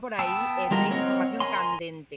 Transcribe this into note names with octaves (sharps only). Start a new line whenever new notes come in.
B3 G5 A5 E6
G3 G#3 F4 A#4
C4 C#5 D#5 F#5 F6
A#4 G#5 C6